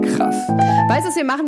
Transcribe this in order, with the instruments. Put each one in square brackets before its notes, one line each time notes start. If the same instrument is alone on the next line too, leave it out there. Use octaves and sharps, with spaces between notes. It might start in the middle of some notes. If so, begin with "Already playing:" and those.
Already playing: [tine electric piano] G#3 B3 D4 F4 G#4
[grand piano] F#5
[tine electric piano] A2 E3 A3 [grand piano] G5
[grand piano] G5
G#5
A5